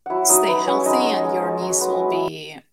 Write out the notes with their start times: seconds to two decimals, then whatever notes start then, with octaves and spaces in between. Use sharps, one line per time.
0.06 F#3 E4 E5 F#5
0.29 F#3 D#4 D#5
0.48 B3 E4 B4
0.66 F#3 C#4 C#5
0.86 G#3 D#4 D#5
1.04 G#3
1.24 G#3
1.42 G#3
1.62 F#3
1.80 B3
1.99 E4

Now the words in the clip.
stay healthy and your knees will be